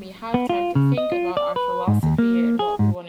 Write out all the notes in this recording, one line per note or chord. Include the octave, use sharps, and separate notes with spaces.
B3
F4
C#3
D#5
F4
D5
B4
G#2
D#2
A#3
G#4
G#2